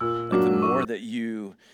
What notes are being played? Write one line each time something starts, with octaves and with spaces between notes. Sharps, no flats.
A#2 E6
F#3 A#3 D4 F#4 D6
C#6